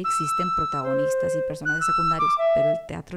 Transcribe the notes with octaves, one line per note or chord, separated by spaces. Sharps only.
E6
C5
F#6
E6
D6
E5